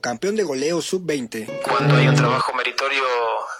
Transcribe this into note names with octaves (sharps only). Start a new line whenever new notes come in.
C#5
G#4
D3
B2
C#6
A#4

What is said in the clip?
campeón de goleo sub-20. Cuando hay un trabajo meritorio,